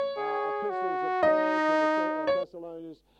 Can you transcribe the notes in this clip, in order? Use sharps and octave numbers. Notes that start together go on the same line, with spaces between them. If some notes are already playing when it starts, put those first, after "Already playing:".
Already playing: C#5
G#4
F#4
D#4 D#5
C#5